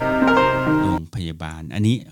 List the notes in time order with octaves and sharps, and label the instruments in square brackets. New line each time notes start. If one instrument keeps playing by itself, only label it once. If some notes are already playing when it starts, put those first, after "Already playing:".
Already playing: [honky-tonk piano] C3 D#4 [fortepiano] A#4
[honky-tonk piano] C4
[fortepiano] A#4
C5
[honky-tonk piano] D#3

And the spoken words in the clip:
โรงพยาบาล อันนี้